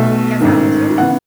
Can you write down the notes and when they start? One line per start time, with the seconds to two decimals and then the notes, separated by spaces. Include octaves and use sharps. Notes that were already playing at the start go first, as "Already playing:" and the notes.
Already playing: B1 B2 A3 E5
0.40 A1 G#2 D#3
0.98 C#3 E3 B3 F#5